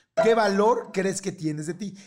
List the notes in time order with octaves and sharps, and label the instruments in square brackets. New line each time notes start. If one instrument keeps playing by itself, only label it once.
[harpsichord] E5 F5 G5 B5